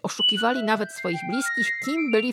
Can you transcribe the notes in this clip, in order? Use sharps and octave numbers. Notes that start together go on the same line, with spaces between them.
F#7
F#6
E5
G6
C7
G5
F6
A#6
C7
E6
D7
F7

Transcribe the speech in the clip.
oszukiwali nawet swoich bliskich, kim byli